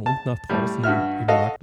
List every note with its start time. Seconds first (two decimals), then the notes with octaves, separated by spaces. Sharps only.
0.06 A5
0.49 A2 G3
0.83 G2 F#4 E5 F6
1.28 F#4 A4 D#5 F5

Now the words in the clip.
und nach draußen im Markt,